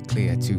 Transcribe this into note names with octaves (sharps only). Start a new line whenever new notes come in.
B2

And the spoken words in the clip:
clear to